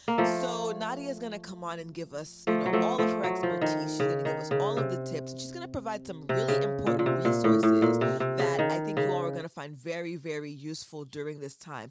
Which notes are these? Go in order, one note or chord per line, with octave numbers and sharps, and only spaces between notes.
A#3
F3 A3
F3 A3
F#3
F3 A3
F3 A3
F#3
F3
D#3
C#3
D#3
C#3
C3
C3
C#3
A#2
A#2
C3
A#2
A2
A2
A#2
C3
C3
C#3
D#3
C#3